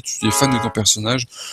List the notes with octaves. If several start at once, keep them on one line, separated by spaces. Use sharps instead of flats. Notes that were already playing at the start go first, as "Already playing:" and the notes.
A3 C#4 G#4 B5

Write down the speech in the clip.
tu es fan de ton personnage.